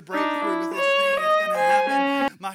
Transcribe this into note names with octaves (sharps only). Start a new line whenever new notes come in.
D4 D#4
E4
C#5
D#5
C5 G#5
C#4